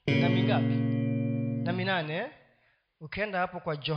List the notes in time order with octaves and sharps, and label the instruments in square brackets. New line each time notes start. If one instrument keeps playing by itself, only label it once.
[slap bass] A#2 C#3